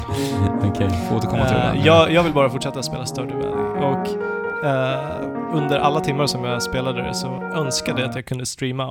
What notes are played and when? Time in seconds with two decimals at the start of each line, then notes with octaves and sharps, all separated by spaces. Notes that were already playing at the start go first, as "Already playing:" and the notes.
Already playing: A#2 A#3
0.08 C#3
0.31 A#3
0.54 A#2
0.77 A#2
0.99 F#3
1.23 F#2
1.46 F#3
1.69 F#3
1.91 F#3
2.15 D#3
2.37 A#3
2.60 D#4
2.83 D#3
3.06 C#3
3.29 G#4
3.52 G#2
3.74 F#3
3.97 G#3
4.21 A#4
4.44 A#4
4.66 A#4
4.90 D#4
5.12 C#3
5.35 A#3
5.58 F#4
5.81 F#3
6.04 A#3
6.26 F#3
6.49 A#4
6.72 F#3
6.95 F#3
7.18 F#3
7.41 A#4
7.64 D#4
7.87 A#2